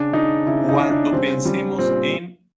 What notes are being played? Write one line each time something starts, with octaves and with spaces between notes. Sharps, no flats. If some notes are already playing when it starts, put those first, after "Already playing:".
Already playing: C#3 D4
C#3 D#4
C#3 E4
D#4
C#3
D4
G3 C4
G3
A#2 C4